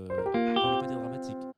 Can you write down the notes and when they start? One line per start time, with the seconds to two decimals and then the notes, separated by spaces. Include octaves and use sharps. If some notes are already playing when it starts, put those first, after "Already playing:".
0.10 C5
0.18 A#4
0.26 G4
0.34 A#3 F4
0.56 G4
0.64 C4